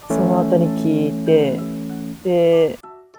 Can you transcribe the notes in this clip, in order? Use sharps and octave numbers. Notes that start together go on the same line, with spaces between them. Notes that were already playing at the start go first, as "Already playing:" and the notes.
E3 A3 C#4